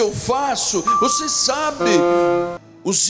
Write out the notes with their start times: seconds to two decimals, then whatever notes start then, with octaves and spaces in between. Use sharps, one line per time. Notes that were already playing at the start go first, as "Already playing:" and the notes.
0.87 D6
1.80 F3